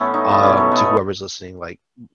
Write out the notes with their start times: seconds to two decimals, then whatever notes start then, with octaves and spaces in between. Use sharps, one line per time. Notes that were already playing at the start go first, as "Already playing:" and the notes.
Already playing: A2 E3 A3 B3 C#4
0.14 D#4
0.32 B3
0.42 B2 A3 C#4
0.57 A3
0.72 B3